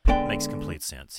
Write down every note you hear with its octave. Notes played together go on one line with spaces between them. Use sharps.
D3 G#3 B3 D5 G5